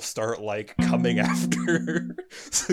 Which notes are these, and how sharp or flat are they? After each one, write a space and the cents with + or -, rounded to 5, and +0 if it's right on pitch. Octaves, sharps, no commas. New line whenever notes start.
F3 +10 B3 -45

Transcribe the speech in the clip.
start like coming after her, so